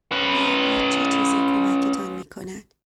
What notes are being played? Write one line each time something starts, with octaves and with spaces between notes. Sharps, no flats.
C#4 B4